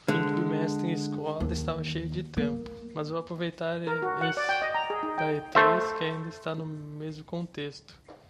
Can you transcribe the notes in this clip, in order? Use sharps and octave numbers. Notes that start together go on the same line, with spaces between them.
D3 G#3
D#2
A#3
A#4
F#4
F#5
D5
G5
D#5
A#5
G#4
D#4
G5
A3 C5 E5